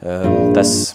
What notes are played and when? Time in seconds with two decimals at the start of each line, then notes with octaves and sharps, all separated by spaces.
0.24 A#1 G2